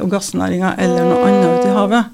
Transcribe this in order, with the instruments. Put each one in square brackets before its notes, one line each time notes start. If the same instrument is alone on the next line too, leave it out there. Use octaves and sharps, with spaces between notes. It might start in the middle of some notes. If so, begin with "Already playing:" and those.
[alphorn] B3